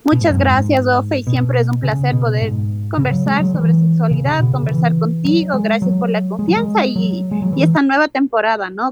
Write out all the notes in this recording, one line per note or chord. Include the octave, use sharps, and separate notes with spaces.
B2
G#2
F#2
G#2
B2
C#3
B2
G#2
C#3
F#3
G#3
F#3
E3
C#3
C#3
B2
C#3
E3
F#3
G#3
F#3
G#3
F#3
G#3
F#3
G#3
F#3
E3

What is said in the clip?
Muchas gracias, Ofe, y siempre es un placer poder conversar sobre sexualidad, conversar contigo. Gracias por la confianza y, y esta nueva temporada, ¿no?